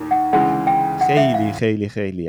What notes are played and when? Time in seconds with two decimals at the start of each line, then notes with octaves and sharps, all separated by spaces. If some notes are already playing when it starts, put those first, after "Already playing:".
Already playing: D#2 D#3
0.11 F#5
0.33 D2 C#3 E3 G#3 F#5
0.67 G5
1.01 F#5
1.17 E5
1.34 F5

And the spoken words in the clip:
خیلی خیلی خیلی.